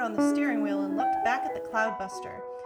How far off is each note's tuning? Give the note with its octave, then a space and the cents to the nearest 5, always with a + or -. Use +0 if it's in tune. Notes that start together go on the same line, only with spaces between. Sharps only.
D4 -35
G5 -25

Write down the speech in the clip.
on the steering wheel, and looked back at the cloudbuster.